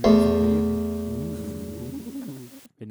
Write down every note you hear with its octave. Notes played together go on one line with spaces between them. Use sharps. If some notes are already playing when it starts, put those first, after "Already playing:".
E2 A3 C6